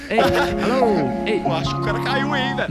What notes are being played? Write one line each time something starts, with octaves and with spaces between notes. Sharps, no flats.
F3 C#5 F5
G#3
C#4 F5 G#5
F3
C#3 F5 G#5
C6 D#6
F3
C6
A#5 C#6
G#3 G#5 C6
F#5 A#5
C#4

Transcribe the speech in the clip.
Ei, alô? Ei, Pô, acho que o cara caiu aí, velho.